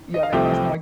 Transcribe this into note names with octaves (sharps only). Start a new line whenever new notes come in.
D#5
F5
C2 C3 F3 A3 C4 G5
G5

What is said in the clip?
y además no hay